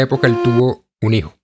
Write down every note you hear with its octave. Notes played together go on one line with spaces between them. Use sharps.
F4